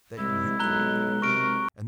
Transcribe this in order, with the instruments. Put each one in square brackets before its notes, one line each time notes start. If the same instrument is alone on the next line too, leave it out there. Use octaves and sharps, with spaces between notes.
[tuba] C2 [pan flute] G#3 [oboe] E4
[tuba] B1 [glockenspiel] A#5 F#6 G7
[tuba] C3 [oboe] A#4 [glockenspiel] C#6 D7